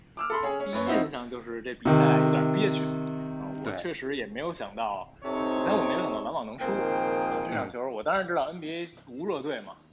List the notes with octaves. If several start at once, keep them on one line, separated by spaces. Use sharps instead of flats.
D6 E6 F6
A4 B5 C6
C#4 G#4
C#4
F#2 B4 C#5
C4 D#4 E4 F#4 C5
C3 D#3
C3 C4 D#4 A4 C#5
A#2 D#3 F3 C4 G#4 G5